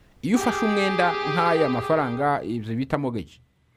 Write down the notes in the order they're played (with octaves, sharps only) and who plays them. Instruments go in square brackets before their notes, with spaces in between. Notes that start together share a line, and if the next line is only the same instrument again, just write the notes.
[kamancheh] G4 G#4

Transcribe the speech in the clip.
Iyo ufashe umwenda nk'aya mafaranga ibyo bita mogeji